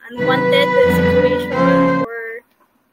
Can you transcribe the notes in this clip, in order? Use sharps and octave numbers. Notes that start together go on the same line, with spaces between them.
C3 D#3 F#3 B4
F2 D3 G3 B3
C#3 F3 A#3 C#4 C5